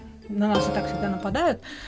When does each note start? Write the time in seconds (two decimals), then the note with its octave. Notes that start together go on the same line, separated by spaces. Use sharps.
0.55 D2 G#2 C#4 C5 F5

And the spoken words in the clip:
на нас и так всегда нападают.